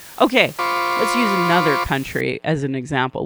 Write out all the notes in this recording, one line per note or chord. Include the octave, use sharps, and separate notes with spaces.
F4 C5 B5 C#6 D6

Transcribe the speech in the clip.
okay, let's use another country as an example.